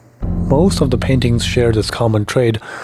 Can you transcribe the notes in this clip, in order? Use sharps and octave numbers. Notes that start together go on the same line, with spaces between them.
D#1 A1 F2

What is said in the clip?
most of the paintings share this common trait,